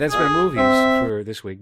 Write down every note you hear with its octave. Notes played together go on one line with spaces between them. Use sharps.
G#4
C4 E5